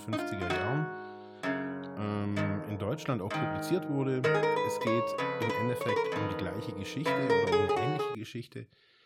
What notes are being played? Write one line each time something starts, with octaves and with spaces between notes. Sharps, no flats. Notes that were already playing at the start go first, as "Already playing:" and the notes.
Already playing: G#2
D#4
F4
F4
G#2 D#3 F#4
F#2 C#3
F2 D#3
G#2 D#3
G#2 D#3 A#4
G#4
A#4
B4
B4
C#5
F2 C#3 B4
A#4
B4
C#5
B4
A#4
B4
F2 D#3
F#2 C#3 B4
A#4
A#4
G#4
G#4
F#4
G#4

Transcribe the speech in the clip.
50er Jahren ähm, in Deutschland auch publiziert wurde. Es geht im Endeffekt um die gleiche Geschichte oder um eine ähnliche Geschichte.